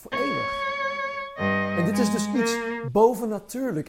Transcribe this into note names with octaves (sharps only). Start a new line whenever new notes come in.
C#5
G2 D#5
G#3
A#3